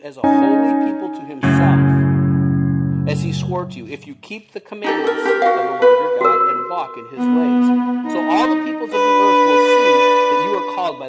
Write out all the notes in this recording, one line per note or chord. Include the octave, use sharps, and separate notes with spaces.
C#4 D#4 G#5
F#2 A2 C#3
D#4 G4 A4
A4 A#4
G4 A#4
F#4 F5
B4
F#4 A#4
B3
D#4
D4 B4